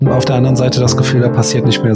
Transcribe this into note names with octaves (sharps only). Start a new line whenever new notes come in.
E2 D3 C4 G4 C5
E2 D3 A3
C3 A3 E4 C5
D3 A3 D4 A4 C5
D3 G3 C4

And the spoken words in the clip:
auf der anderen Seite das Gefühl, da passiert nicht mehr